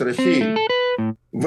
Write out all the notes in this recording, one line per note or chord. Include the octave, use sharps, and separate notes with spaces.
C4
A3
A4
B4
A2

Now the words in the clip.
Россией в